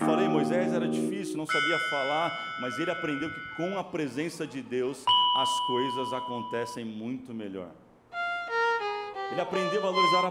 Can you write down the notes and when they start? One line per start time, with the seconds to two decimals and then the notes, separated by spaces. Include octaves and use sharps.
0.01 D#2 D#4 F#4
1.49 E6 F#6 C7 C#7 F#7
5.07 B5 F#7 G7
8.13 F5
8.50 A#4
8.82 G#4
9.15 G4
9.51 D5
9.94 C6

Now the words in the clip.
falei, Moisés era difícil, não sabia falar, mas ele aprendeu que com a presença de Deus as coisas acontecem muito melhor. Ele aprendeu a valorizar a